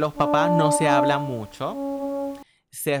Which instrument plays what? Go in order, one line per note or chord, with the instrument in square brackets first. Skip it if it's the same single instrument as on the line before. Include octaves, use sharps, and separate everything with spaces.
[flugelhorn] D4
D4
C#4
C#4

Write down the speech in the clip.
los papás no se habla mucho. Se